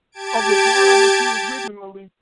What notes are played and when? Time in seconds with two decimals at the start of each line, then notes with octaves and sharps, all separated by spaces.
0.12 G4 A5 G#6 D7